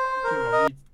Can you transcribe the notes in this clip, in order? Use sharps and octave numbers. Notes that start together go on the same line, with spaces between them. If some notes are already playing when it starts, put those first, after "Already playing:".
Already playing: C5
A#4
D#5